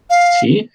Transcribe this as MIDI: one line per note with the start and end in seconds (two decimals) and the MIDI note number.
0.10 0.42 77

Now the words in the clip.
¿sí?